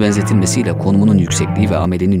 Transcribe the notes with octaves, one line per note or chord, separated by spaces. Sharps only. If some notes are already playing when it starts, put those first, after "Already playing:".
G#2
A2 F#3
F3
G#2 D#3
G2
D3
G2 D#3
E3
F3
F#2 F#3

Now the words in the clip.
benzetilmesiyle konumunun yüksekliği ve amelinin